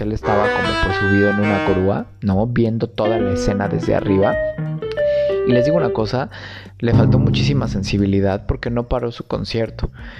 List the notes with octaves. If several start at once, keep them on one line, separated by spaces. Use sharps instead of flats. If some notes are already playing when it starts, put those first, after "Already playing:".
D#2
B3
E4
G4
D#3
F4
B3
E2
E4
D3
D#5
D#3
A4
D5
G4
D5
G4
A1 G#2 C3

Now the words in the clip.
él estaba como pues subido en una grúa, ¿no? Viendo toda la escena desde arriba. Y les digo una cosa, le faltó muchísima sensibilidad porque no paró su concierto.